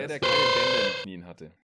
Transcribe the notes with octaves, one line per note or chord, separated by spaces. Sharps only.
B4 C5